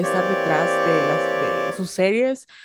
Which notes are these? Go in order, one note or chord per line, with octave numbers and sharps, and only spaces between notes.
E3 A#3 C4 G4 C#5 D5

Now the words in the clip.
estar detrás de las de sus series,